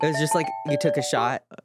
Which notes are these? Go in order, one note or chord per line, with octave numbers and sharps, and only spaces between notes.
A5
E5
A5
G5
D5
D5
F#5
G4